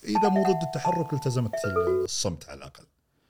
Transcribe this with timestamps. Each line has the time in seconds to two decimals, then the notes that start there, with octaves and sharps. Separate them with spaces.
0.15 A5
0.25 F#5
0.36 E5
0.45 F#5
0.85 A5
1.53 E5
1.64 B4
1.76 A4
1.87 F#4